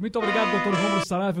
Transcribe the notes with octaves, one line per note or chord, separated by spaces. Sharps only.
B3 F4 D#5
E4 D5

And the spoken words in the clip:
Muito obrigado, doutor Rômulo Saraiva.